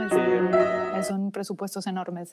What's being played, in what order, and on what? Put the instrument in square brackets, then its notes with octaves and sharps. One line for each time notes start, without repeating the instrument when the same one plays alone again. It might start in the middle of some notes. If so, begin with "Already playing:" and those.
Already playing: [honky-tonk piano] F#4
[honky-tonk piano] F#3 [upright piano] D#5
[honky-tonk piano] F#3
[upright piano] E5
D#5